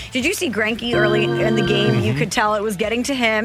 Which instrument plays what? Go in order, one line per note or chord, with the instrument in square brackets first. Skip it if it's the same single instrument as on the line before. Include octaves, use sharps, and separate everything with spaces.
[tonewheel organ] C#3 A#3 G6 [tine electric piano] F4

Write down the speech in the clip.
Did you see Greinke early in the game? You could tell it was getting to him.